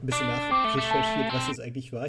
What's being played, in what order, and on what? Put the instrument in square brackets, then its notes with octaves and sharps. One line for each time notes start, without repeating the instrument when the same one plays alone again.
[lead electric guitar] D4 [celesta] D6
[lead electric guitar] C4 [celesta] D6
[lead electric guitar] A3
A3
[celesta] A5
[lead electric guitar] C4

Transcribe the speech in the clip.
ein bisschen nachrecherchiert, was es eigentlich war.